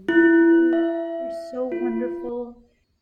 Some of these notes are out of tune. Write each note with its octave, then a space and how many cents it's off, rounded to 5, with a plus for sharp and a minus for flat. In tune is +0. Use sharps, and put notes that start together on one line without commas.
E4 +20
E5 +20
F4 -30